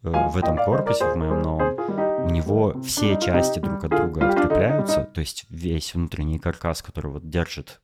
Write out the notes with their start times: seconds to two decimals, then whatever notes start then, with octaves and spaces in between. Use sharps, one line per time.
0.14 F3 G#3 F5 G#5
0.42 A#2 D#5 G5
0.57 D5 F5
0.72 G3 C5 D#5
0.86 A#4 D5
1.00 A#2 G#4 C5
1.21 A#4
1.30 G3 G#4 C5
1.59 C3 G#4 C5
1.78 F4 G#4
1.88 D#3 G3
1.98 D#4 G4
2.18 C3
2.46 D#3 G3
2.75 C3
2.97 D4
3.04 G3
3.10 D#4
3.22 F4
3.33 C3 D#4 G4
3.63 G3
3.91 D3 F4 G#4
4.21 G3 F4
4.29 G4
4.36 D4 F4
4.50 D3 D#4
4.69 D#4
4.78 G3
4.88 D#4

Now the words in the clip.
э, в этом корпусе, в моем новом, у него все части друг от друга открепляются, то есть весь внутренний каркас, который вот держит